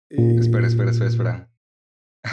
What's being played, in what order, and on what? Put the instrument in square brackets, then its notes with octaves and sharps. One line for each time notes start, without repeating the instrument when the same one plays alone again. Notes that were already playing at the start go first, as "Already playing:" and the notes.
[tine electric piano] A#2